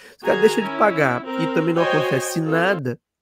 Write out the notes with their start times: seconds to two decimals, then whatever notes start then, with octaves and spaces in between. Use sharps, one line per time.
0.22 D#3 F#4 G#4 G#5 A#5
0.64 C#4 E4
1.25 C4 A#4
1.76 F#4 C5 C#5 D#5 G5 G#5
2.46 C4 F4 A4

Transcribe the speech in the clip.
o cara deixa de pagar e também não acontece nada,